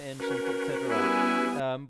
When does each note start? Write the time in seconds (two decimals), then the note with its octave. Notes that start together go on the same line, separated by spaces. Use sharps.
0.20 C#4 F#4 A#4 B4
0.91 G3 B3 E4 G#5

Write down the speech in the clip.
engines, etc. Um,